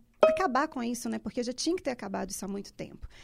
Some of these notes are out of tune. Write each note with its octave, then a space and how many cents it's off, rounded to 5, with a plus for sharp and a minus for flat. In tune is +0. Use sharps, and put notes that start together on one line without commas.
D#5 +25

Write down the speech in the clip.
acabar com isso, né? Porque já tinha que ter acabado isso há muito tempo.